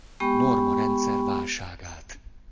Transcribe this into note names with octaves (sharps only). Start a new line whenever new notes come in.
G#3 B3 G4 G5 B5 C#6